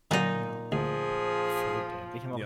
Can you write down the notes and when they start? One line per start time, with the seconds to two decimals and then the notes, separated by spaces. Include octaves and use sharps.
0.11 A#2 D3 F#3 G3 D#4
0.72 D2 F3 G#4